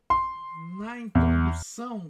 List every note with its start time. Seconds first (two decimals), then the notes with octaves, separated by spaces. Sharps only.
0.10 C6
1.15 E2